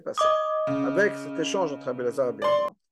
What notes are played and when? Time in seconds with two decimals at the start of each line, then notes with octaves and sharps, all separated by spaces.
0.18 D#5 D6 D#6
0.67 C#3
2.42 D5 C6